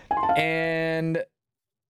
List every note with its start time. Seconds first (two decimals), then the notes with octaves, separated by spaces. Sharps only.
0.11 G#5
0.17 C6
0.23 A5
0.29 F5